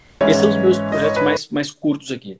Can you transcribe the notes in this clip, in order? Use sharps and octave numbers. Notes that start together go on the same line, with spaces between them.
G#2 E3 G#3 C#4 E4 C#5
D#5
C#5
B4